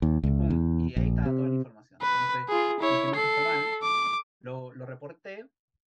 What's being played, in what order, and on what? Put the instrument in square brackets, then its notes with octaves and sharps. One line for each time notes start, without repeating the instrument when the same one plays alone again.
[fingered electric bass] D#2
C#2
E2
A#1
C3
[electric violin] B4
F4 G#4
E4 C#5
A4 C7
D6